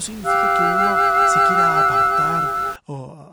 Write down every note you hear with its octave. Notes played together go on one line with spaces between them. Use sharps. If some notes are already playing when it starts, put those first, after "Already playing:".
G4 F5 E6 F#6